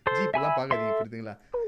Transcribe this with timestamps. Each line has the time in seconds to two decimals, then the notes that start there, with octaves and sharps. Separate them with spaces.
0.07 A4 C5 C6
0.34 E5 G#5 B5 E6
0.71 A4 E5 C6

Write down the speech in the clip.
ஜி இப்பெல்லாம் பார்க்காதீங்க புரியுதுங்களா?